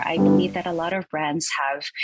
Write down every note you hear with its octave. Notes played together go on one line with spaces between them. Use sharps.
G2 D3 G3 B3